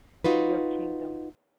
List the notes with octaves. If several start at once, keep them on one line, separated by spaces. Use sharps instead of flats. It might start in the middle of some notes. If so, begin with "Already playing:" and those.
D#4 F4 F#4 B4